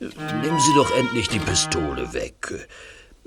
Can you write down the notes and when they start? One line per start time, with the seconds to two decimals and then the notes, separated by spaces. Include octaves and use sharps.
0.18 D#3
0.53 B5
0.85 A#4
1.32 D#3